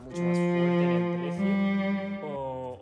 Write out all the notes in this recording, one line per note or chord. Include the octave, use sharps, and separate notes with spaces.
F3
G3